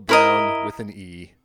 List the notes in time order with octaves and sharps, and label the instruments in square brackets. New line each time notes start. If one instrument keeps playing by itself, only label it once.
[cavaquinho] E4 A#4 D#5